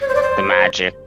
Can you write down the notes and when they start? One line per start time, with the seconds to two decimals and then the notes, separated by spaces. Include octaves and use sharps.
0.01 C#5
0.08 C5
0.15 D5
0.22 C5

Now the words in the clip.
the magic.